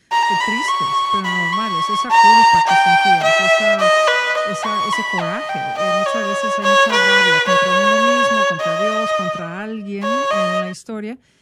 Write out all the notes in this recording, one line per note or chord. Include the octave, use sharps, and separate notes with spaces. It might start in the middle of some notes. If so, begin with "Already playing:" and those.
A#5
B5
C#6
B5
C#6
A#5
G5
E5
D#5
B4
D#5
C#6
B5
D#5
G5
D#5
C#5
C#5
B4
C#5
D#5
C#5
D#5